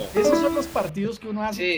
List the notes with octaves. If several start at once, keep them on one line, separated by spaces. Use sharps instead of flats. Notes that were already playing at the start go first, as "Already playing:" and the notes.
G#4
D4
E4